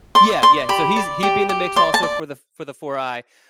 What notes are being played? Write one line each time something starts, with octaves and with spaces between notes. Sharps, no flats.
D5 C6
D5 C6
G4 B5
D5
G4
G4
D5 C6
A5
D5